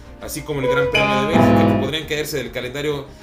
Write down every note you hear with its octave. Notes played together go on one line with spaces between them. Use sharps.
B4
G#3 D7 D#7 F#7
B1 G#2 E3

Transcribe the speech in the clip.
así como el Gran Premio de Bélgica, que podrían caerse del calendario